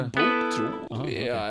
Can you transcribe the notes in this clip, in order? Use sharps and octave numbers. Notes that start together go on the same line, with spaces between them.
B3 E4 A4 B4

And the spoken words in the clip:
en bok tror jag.